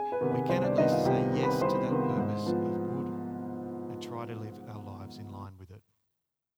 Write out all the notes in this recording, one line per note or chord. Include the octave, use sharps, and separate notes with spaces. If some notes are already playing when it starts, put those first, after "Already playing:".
Already playing: G#4 G#5
B4
C3 D#3 B3
B4
C2 C5
D4 D5
C3 D#3 B3 D#4 D#5
F4 F5
C2 G4 G5
C3 D#3 B3
B4 B5
C2 C5 C6
C3 D#3 B3
G#2
F3 B3